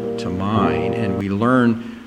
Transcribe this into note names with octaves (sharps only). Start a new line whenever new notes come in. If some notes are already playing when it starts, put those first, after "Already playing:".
Already playing: A#2 G3 A#3 E4 A#4
A#2 G3 A#3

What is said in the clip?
to mine. And we learn